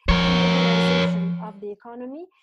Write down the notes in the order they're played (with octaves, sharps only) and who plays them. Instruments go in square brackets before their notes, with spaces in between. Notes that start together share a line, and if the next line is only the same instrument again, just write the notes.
[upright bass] F3 [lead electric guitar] A#4 C#5